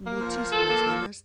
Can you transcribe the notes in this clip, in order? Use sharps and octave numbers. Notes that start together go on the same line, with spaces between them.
A#3
F3
F4
A4
A#3
F3